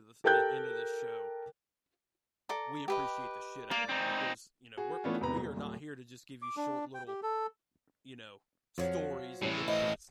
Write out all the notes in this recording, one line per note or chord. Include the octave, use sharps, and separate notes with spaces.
G4 A4 A#4 G5 F#6 G6
A4 D5 A#5
G4 B4 D#5
A#3 D5
C4 D#4
F#4 G#4
E3 A3 B3 C#4 D4 F4
E1 E2 C3 B4 A#5
D#1
D1
D6
D4
G5
G4
A4
F2 F3 F#3
A2 E3 G3 C#4
F3 E4 D#5